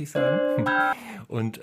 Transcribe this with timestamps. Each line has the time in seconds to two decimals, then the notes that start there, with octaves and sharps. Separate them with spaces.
0.15 D4 C5 D5
0.66 G5 B5 E6 F6 G6 G#6